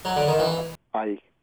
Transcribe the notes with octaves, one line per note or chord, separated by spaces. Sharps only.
F#3
D3
D#3
E3